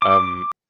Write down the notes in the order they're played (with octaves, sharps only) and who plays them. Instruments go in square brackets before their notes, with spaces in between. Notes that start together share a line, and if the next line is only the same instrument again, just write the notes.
[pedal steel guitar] D6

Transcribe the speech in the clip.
Ähm,